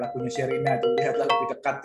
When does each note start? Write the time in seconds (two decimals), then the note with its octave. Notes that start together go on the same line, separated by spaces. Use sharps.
0.04 F5
0.20 A#4
0.35 F5
0.51 A#4
0.67 F5
0.83 A#4
0.98 F5
1.14 A#4
1.30 F5 A#5 C#6